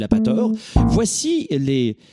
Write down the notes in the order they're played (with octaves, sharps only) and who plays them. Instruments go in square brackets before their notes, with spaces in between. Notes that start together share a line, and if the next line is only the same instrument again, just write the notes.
[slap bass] A3
A1 G#2 B2 A#3